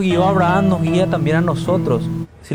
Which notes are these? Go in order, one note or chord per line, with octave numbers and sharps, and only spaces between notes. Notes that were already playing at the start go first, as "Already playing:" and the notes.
G2 E3 G3 D#5
E5
B1 A2 E3 E5
B1 A2 E3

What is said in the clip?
guió a Abraham, nos guía también a nosotros. Si